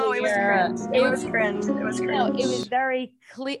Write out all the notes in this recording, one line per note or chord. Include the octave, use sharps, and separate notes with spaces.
A#3
A#2
F#3
A#1
A#3
A#2
F#3
A#1
F#4
G#3
C#4
B2
F#4
G#3
C#4
B2